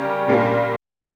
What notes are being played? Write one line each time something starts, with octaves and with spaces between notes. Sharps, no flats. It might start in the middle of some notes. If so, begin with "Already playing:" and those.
Already playing: C#3 G3 C#4 G4 A#4
A#2 G3 A#3 D4